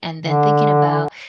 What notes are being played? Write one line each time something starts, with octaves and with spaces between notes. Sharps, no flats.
D3